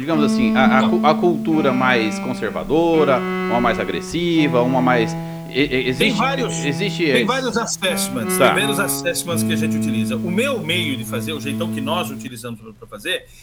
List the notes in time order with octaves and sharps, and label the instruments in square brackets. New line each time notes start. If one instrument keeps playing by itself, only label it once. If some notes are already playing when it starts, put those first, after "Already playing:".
[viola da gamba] A3
G3
F#3
E3
E3
G3
F#3
C#3
A2
A2
A2
A2